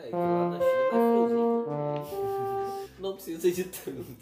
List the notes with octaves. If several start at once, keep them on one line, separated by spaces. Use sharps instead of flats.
F3
C5
A#3
A#3
D3
G4